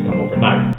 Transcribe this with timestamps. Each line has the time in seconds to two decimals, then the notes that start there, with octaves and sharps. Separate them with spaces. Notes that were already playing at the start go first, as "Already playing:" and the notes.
Already playing: D3 G3 A#3
0.12 C5
0.35 C3 G3 A#3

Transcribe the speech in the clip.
to come overnight.